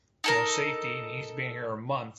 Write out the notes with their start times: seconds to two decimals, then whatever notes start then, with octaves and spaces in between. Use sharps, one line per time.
0.24 D#4 A4 A#4